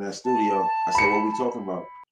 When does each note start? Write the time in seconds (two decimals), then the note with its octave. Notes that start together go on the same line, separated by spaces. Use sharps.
0.25 A5
0.95 B5 C#7